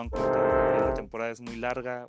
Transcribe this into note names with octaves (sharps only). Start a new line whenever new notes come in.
A1 G#2 C3 A4 A#4 C5